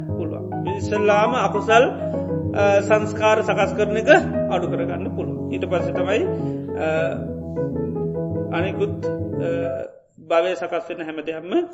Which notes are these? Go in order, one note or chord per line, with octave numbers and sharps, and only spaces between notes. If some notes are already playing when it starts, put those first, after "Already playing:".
Already playing: D#3
G#2
G#2
F#3
D#3 F#5
G#2 A5
G#2
F#3 B5
E3 C#6
F#2 B5
E3
F#2 B5
E3 G#5
F#2 F#5
E3 D#5
F#2 C#5
D#3 B4
G#2
G#2 A4
F#3
D#3 G#4
G#2
G#2 A4
F#3
D#3
E2 C#5
E2
D#5
F#3
D#3 E5
E2
E2 D#5
F#3
C#3
F#2
F#2
E3
C#3
F#2
F#2
E3
C#3 C#5
F#2 C#5
F#2 B4
E3 A4
C#3 G#4
F#2
F#2 A4
E3
C#3 C#5
E2
E2 B4
E3
C#3 B4
E2 A4
E2
G#4
E3
E3 B4
G#2
B4
E3
G#2
E3 G#4
G#2
E3 B4
G#2
C#3 A4
F#2
E5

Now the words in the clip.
පුළුවන්. විස්සල්ලාම අකුසල් සංස්කාර සකස් කරන එක අඩු කරගන්න පුළුව. ඊට පස්ස තමයි අනෙකුත් භවය සකස් වෙන හැම දෙයක්ම